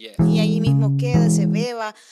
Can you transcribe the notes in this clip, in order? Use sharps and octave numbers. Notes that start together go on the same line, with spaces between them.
E3 G#3
C#3
E3 G#3